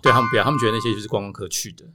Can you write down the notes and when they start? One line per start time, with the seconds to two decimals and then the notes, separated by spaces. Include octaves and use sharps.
0.06 C6 D6 F#6 C7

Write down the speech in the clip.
对他们不要，他们觉得那些就是观光客去的。